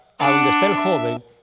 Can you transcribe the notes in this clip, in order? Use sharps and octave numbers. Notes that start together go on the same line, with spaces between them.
D4 F#5
E5